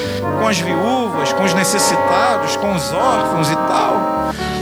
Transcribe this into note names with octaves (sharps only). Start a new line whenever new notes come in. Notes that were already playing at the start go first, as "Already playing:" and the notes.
F#3 F4
D#4
C#4 F4
C3
C#4
A#3
C3 C#4
F#3
C3
A#3
C3
F#3
C3 C4 D#4
A#3
C3
F#3